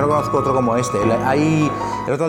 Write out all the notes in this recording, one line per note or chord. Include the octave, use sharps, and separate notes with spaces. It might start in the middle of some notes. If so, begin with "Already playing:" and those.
Already playing: A#1 G#2 F3 D#6
C#6
D#6
C#6
D#6
C#6
D#6
C#6
D#6
C#6
D#6
G#1 G#2 F3 B3 C#6
C#6
A#5
B5